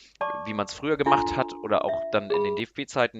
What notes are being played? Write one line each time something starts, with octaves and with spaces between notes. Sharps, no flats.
D5 A5 C#6 D6
D4 F4 A4 A#5 C6
E5
G#4 B5